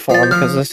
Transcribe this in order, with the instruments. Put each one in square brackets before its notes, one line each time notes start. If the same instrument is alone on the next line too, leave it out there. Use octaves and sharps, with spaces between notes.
[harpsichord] F3 [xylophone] A6
[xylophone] G6
[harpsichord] F3 [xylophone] F6